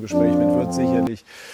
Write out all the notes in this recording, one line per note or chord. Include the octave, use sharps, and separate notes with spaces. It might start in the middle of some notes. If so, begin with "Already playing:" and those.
F2 F3 D4
C4